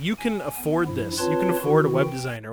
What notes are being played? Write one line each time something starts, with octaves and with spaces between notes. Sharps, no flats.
G#5
B3
G2 F3 E4
C4 F4 B4 C#5 A5 C6
D#3 E3 E4 F#4
G5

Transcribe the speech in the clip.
You can afford this. You can afford a web designer.